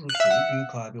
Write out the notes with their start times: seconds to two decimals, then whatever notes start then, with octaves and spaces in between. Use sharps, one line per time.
0.09 F#6
0.15 F5
0.20 E5
0.25 E6
0.30 F#5